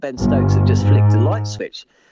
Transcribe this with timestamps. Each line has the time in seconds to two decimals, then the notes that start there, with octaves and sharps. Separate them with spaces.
0.19 G1
0.83 G#2